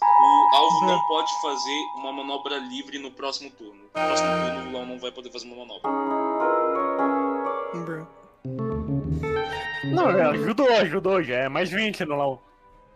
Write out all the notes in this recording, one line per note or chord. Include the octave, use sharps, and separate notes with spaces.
G#5 A#5 B5
F2 D#4 A#4 G5
C#4 D#4 G#4
D#4 E4
F4 A#4 B4 E6
C#5 D#5
C#4 G#4 E5
C#5 D5
C3
A3
D2
C#3
D#2
A4
G5
A#5
C#3
C5
B3
A3